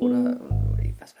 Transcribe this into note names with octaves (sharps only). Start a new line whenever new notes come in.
B3
G#1